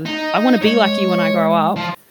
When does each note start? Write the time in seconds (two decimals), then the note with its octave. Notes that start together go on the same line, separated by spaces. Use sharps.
0.05 D#4
0.62 G#3 C#5
1.76 F3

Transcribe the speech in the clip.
the i want to be like you when i grow up.